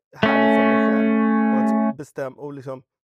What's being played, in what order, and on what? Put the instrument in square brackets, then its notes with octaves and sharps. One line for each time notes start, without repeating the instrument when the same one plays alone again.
[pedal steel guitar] A3 C#4